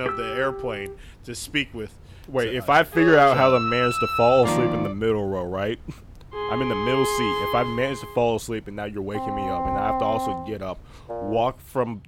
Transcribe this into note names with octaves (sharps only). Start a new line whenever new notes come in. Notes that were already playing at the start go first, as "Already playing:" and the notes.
G4 E6
G#4 C#5
E6
D#3 F3 A#3 D5
G#4 C6
C4
A#2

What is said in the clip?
of the airplane to speak with. Wait, if Usher. I figure out how to manage to fall asleep in the middle row, right? I'm in the middle seat. If I manage to fall asleep and now you're waking me up, and I have to also get up, walk from